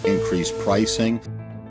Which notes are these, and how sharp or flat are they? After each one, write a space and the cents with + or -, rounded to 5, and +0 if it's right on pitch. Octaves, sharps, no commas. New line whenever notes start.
A4 +40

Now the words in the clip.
increased pricing.